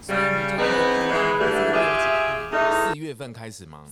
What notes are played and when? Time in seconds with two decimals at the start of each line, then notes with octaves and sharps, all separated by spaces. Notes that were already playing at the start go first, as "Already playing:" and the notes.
0.09 C#3 G3
0.58 E3 B3 C4 D#4 G#4 B4
1.09 E3 G#3
1.38 G#2 D3 E3 G3 A3
1.72 F4 G4 G#4 D#5 E5
2.51 E2 A3 D#4